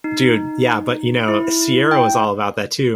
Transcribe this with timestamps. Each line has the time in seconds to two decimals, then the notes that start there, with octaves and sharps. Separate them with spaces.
0.04 D#4
1.28 E4
1.91 G5